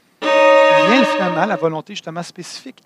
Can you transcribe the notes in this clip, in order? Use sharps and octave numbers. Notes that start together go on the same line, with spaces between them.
D#4 C#5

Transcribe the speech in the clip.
Puis vient finalement la volonté justement spécifique.